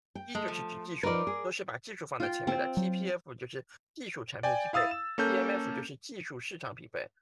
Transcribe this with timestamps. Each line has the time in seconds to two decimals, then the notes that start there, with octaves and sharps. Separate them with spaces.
0.15 G5
0.35 G#3 A3
0.48 F3
1.03 F3 D#4 A#4 B4 D5
1.27 G#4
2.20 F4 G5
2.47 C4
2.77 F#3
4.43 D5 G5 G#5
4.73 E4 F5 D#6 E6 A6
4.91 E7
5.18 A#3 C#4 A4 G6